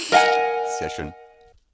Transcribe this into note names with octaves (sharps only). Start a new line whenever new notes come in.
A#4 D#5 F5 F#5 G#5